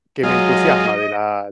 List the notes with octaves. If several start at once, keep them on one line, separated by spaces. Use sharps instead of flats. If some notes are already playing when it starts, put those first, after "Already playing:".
F#3 G#3 F4 D#5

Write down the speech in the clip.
que me entusiasma de, la,